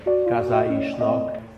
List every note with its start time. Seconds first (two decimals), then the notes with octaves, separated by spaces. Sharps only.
0.06 F#4 D5
0.26 F4
0.37 F#4
0.53 D#5
0.70 C#4
1.01 C4 D#5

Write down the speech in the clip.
kazáisnak,